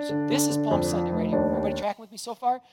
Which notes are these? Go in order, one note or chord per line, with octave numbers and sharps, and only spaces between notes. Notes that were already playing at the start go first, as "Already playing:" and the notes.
Already playing: D4
D3
D3
D3
F2
F3
F1
D#2 D4
D#2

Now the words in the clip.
So this is Palm Sunday right here. Everybody tracking with me so far?